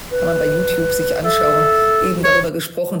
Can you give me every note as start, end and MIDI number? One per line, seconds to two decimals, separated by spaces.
0.11 1.18 71
1.24 2.18 69
1.24 2.01 76
2.24 2.39 73